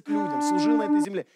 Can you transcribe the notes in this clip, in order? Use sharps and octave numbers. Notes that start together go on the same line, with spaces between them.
D4